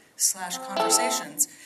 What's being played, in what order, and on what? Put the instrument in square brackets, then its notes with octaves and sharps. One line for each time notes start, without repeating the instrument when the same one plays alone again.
[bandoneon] C4
[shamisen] E4 A4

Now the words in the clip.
slash conversations.